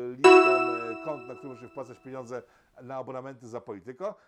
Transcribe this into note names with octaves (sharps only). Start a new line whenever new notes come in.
E4 F#4 E6 E7